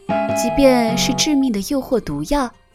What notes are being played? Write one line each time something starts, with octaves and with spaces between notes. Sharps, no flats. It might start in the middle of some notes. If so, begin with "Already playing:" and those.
G#3 C#4 E5 G#5
E5 G#5
D#2
C#3 F#3 B3